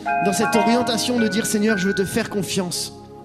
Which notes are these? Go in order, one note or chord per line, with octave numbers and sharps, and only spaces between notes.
F5 G#5 F6 G6 D#7
G#5 C#6 F6 G6 D#7
D#5 F5 A#5 C7 F7 G7
C#5 F#6 D7
F#6 G6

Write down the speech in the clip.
dans cette orientation de dire, Seigneur, je veux te faire confiance